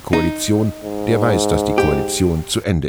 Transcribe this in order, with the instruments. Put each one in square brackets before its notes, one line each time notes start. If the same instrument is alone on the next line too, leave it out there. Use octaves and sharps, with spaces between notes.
[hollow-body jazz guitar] D#4
[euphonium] G#2
[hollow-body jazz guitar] G4